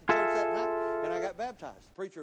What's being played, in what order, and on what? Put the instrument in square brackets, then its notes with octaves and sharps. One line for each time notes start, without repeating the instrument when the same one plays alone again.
[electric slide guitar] F4 G#4 A4 E5